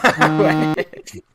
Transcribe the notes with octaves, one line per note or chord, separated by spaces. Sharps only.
D#3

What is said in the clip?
ouais.